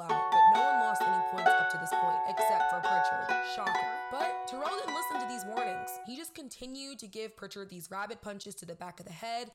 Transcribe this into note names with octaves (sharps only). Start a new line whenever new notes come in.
F#4 A4 C#5 C#6
A5
F#4 A4 C#5 F#5
F#4 A4 C#5
E5
F#4 A4 C#5 F#5
F#4 A4 C#5
F#4 A4 C#5 E5
F#5
F#4 A4 C#5 F#5
F#4 B4
A5
F#4 B4 B5
F#4 B4
F#4 B4 C#6
B5
F#4 B4
F#4 B4